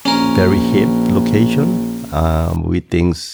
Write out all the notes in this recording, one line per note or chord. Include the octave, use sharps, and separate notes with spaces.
A#1 C#4 A#4